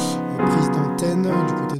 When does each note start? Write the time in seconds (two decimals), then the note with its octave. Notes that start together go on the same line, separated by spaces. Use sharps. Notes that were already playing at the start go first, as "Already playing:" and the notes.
Already playing: C#3 F3 B3 D#4 F#5
0.39 C#3 F#3 B3 F4 G#4
1.29 D#3 F#3 B3 F4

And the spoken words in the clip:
prise d'antenne du côté